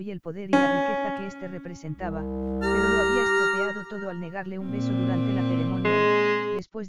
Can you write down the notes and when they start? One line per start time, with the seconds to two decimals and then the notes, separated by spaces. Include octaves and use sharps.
0.53 C#4
1.92 C2
2.63 G4 A#5 F6
4.64 A#2 C4
5.85 G#3